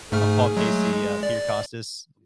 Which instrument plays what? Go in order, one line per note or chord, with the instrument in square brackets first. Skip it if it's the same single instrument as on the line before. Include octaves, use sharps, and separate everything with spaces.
[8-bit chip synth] G#2 A3 F6 [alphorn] G#4
[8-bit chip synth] F#3 G#3 A3
G#3
D5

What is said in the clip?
a Paul Casey, uh, Peter Kostis,